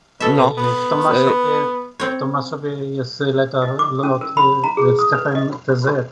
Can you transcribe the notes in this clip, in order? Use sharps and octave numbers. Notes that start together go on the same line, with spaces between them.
B2 A4 E5
B3
C4 C#5
D#5
D6
C#4
A#4
B5
A#5
G#4
D#6
B4
D#5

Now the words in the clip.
No, Y, W Tomaszowie, w Tomaszowie jest letar, lot strefem TZ,